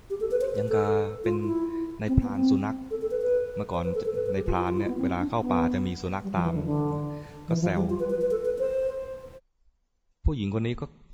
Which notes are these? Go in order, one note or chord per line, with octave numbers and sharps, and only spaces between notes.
G4
A4
B4
C5
B4
A4
F4
E4
C4
B3
C4
A4
A4
B4
B4
C5
B4
A4
A4
B4
B4
G4
F4
F4
F4
E4
B3
C4
D4
B3
G3
F3
E3
D3
D3
E3
F3
G3
F4
B4
B4
B4
A4
B4
C5